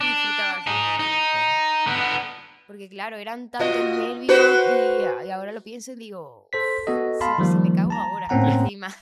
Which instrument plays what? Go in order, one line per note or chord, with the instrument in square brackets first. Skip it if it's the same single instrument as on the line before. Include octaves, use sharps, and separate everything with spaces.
[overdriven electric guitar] D4
D#4 G#4
D#4
D3 B3
[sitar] B2 F4 D#5
F#4 B4 C5
[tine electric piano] A4 C5 B6
B3 F#4 A4 D#5
F5 A5 B5 C6
D#3 F3 G3 A#3
A5 A#5
A2 A#3 C4 C#4 F#5 A#5